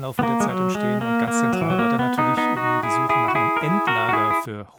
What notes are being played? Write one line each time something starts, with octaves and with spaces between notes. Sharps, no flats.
B3
A#3
G#3
F#3
G#3
A#3
A#3
F#3
E3
F#3
A#3
B3
B3 D#4
B3 D#4
D#4 F#4
E4 G#4
E4 G#4
F#4
E4 G#4
A#4
E4 G#4
F#4 A#4
F#4
E4 G#4
E4